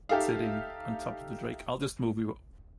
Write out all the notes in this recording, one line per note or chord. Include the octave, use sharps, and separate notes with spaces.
D#4 G4 A4 E5 F5